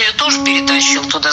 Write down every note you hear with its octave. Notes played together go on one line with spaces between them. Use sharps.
C#4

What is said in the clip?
ее тоже перетащил туда.